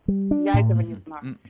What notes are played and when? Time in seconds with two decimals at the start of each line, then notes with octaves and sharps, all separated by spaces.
0.08 G3
0.31 D4
0.54 A2